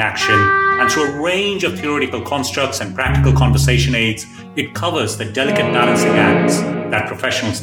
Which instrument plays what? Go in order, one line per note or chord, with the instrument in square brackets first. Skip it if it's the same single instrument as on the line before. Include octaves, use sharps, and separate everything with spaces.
[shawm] G4
[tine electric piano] D2 C#3
[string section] A#2 D3 F3 G#3 A#3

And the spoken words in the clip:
action, and through a range of theoretical constructs and practical conversation aids, it covers the delicate balancing acts that professionals